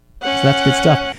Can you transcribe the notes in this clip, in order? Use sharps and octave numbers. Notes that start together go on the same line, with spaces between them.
C#4 F#5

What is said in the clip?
So that's good stuff.